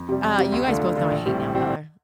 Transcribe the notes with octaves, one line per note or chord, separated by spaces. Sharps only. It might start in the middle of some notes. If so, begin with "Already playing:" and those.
Already playing: F2
C3 G3
F2
C3 G3
D2
D3 A3 D4 F4
D2
D3 A3 D4 F4
A#1
A2 G3 C4
A#1
A2 G3 C4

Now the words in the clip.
Uh, you guys both know I hate nail color.